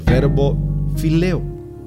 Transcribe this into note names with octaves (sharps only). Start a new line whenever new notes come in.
G1 E3